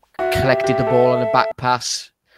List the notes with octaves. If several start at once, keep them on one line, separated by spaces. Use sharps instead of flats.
F#4 E5
G4
G4
A4